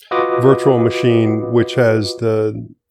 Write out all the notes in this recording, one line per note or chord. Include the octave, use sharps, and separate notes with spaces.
F4 F#4 B4 D#5 D6 D#6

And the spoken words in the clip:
virtual machine, which has the